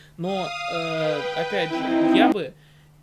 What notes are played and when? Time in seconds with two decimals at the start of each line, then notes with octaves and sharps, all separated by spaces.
0.20 F5 D#6
0.85 B4 G5
1.70 C4 D#4 E4 G5